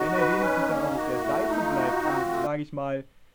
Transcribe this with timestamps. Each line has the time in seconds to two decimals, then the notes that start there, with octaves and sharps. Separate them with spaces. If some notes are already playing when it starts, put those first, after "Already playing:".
Already playing: D#4 F#4
0.15 B4
0.41 C#4
0.68 A#3
0.95 F#4
1.22 A3 E4
1.49 D#4
1.63 F4
1.77 F#4
2.03 C4 F4
2.31 A3